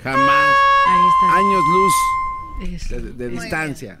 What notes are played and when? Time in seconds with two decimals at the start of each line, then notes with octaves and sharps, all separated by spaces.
0.15 C#5
0.86 C6